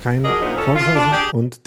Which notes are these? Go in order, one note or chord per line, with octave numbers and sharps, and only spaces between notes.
F3 F#3 D4 G#4 A#4 D#5
F#2 A#2 B3 D4 D#4 C5
C#4 A4
F4
D4
G4 G#4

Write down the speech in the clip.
kein Tor geschossen und